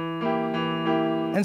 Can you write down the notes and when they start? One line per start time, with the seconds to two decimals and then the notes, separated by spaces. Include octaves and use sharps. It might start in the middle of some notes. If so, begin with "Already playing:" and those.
Already playing: E3
0.21 A#3 E4 G4
0.54 E3
0.85 A#3 E4 G4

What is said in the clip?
And